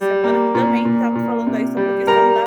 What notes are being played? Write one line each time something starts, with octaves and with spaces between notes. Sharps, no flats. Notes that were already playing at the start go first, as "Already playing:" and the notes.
Already playing: G3
A#3
A#2
A#2
A#2
C3
G3
G3 A#4 A#5